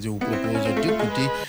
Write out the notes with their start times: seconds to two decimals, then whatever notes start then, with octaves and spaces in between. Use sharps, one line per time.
0.21 B3 E4
0.33 C4
0.44 C4
0.55 C#4
0.65 C4 F4
0.77 A3
0.88 A3
0.99 G#3
1.10 B4